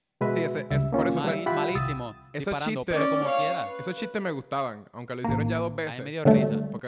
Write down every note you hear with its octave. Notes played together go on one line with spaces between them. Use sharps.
B2 G#3 F#4 B4 E5
C#2 G3 E5
A#3 C#4 F4
G3 E5
F4 G4 E5 F#5 G5 B5
C2 D#6 E6 A6
C#4 D5
C#5 F5
B4
A1 A#3
D3 F#3 G3 A3